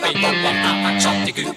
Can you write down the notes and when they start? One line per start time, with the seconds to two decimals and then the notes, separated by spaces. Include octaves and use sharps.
0.16 G3
0.32 F3
0.49 G2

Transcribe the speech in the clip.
B-O-R-A, accent aigu,